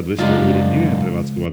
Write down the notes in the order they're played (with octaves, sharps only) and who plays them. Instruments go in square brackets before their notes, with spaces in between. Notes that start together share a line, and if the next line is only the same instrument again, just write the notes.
[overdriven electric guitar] F#2 D#4 [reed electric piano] C#3 G#3 [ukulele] D4 F4